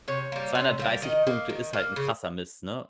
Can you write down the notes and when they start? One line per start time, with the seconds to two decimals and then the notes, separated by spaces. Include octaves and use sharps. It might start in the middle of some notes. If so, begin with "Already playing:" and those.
0.08 C3 C#5
0.32 G3 A#3
0.55 C3
0.80 G3 A#3
1.02 D#3 D#5
1.27 A#3
1.50 D#3
1.73 A#3
1.96 C#3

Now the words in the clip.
230 Punkte ist halt ein krasser Mist, ne?